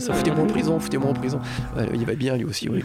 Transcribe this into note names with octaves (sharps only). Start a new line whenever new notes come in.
C#2 F4
C#2
B2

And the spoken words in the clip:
ça, foutez-moi en prison, foutez-moi en prison. Ouais, il va bien lui aussi,